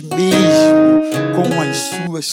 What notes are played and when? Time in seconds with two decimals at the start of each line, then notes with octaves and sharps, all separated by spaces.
0.11 F#4
0.31 G#2 D#3 F#3 D#4
1.12 F#2 C#3 E3
1.44 B3
1.51 C#4
1.92 F#3